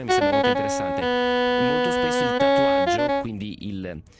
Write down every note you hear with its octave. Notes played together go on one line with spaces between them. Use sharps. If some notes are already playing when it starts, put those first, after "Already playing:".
F#4
D4
C#4
B3
C#4
B3
C#4
F4
D4
C#4